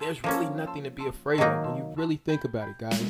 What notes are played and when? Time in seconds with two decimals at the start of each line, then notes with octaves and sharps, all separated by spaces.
0.24 F3 A#3 C#4
1.38 D#3 F#3 A#3 D#4